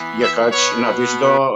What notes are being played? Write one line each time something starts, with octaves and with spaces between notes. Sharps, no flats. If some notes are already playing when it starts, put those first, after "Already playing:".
Already playing: E3 B3
E5
B2 B3 C#5